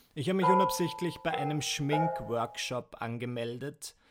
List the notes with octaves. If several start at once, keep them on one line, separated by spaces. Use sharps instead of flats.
A#4 C5 C#5 F#5 A5 B5
A#4 F#5 G5
A#4 C5 D#5 E5 G#5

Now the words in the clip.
Ich habe mich unabsichtlich bei einem Schminkworkshop angemeldet,